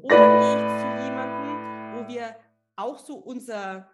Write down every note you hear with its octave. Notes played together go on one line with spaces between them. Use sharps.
A2 B4 D5 A#6